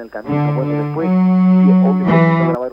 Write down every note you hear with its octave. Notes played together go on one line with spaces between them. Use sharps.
D3
D3
F#3
E3